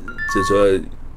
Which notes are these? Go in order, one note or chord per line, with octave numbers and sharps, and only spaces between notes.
F6
A6
C#6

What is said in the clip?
就是说